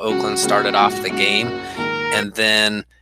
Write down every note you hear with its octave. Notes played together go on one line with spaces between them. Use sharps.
C#2 C#3 F#3 C#4 F#4
C#2 C#3 A#3
A#1 G#2 F#3
G#2 F#3 C#4 F#4
F#1 F#2 F#3 C#4
A#1 G#2 D#3 A#3 A#4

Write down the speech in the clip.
Oakland started off the game. And then